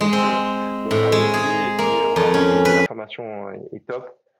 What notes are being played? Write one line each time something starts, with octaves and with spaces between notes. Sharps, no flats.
G#3
C4
A2
G#3
G#4
A#3
F2
C#4
B4